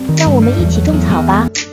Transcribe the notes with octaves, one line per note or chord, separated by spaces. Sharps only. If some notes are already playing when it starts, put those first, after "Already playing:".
Already playing: C4
D#3
G2
G3
E2
F#3
E2
E2